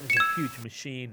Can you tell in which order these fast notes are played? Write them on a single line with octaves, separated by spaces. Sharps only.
C#7 E7 G#6 E6